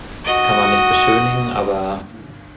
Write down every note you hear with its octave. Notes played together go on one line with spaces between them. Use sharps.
F#4 D#5